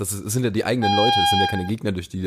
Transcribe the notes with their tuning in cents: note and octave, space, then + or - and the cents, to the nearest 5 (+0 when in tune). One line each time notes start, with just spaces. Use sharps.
G#5 -45